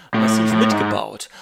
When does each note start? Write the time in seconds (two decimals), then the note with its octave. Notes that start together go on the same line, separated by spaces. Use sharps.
0.14 A2
0.52 A2
0.71 G#2